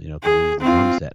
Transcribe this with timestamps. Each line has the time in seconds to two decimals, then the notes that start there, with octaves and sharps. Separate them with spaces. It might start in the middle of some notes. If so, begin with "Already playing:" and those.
0.23 G#4
0.60 C4 F4